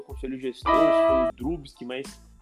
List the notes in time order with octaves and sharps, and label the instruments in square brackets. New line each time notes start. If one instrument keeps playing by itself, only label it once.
[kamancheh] E4 [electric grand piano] D#5 B5 D6